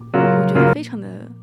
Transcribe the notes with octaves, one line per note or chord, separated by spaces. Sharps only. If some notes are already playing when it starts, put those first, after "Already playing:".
C#3 F#3 A#3 F4
C#3 F#3 A#3 F4